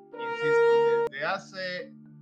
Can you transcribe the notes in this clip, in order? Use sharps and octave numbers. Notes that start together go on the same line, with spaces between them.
A#4